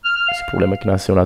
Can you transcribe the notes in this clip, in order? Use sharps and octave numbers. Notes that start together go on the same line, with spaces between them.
F6
F6
F5